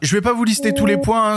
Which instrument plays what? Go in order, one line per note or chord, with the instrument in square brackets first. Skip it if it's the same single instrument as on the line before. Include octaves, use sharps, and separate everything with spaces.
[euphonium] C#4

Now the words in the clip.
Je vais pas vous lister tous les points.